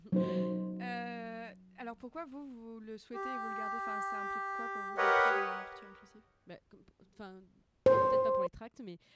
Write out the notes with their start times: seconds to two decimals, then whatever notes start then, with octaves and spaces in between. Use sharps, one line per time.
0.12 F#3 D#4 C5
3.14 G4
4.97 G4 A#4 B4 C#5 D#5 F#5
7.86 C5